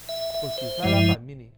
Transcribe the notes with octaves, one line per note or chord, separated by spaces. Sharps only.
E5
E5
C5
G2 F3 G#3 E4 E5